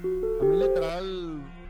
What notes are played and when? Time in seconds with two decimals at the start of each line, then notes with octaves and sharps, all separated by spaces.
0.04 F#4
0.23 A4
0.42 G4
0.61 C5